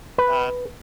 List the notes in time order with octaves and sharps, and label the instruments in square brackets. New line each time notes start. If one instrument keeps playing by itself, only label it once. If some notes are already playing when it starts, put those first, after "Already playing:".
[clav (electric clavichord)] B4